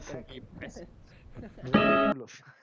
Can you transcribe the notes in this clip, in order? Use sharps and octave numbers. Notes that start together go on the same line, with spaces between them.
G#3 C#4 D#5 E5